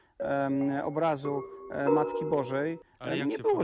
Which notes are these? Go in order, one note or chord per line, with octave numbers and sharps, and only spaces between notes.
C#5
G5
G4
D4 F#4 A#4 B4 A#5